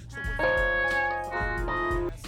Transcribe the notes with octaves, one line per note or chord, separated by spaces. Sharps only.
C#4
F3 D#4 C#5
G#5
D#5
G#3 A#3 F4 F#4
F3 A3 D#4 D#5 B5